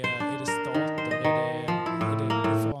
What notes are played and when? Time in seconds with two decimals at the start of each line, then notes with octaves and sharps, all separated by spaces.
0.04 C5
0.20 D4
0.48 A#4
0.74 D#3
0.98 C5
1.11 D#5
1.24 D#3
1.68 F3
1.86 E4
2.01 A2
2.30 A#3
2.44 A2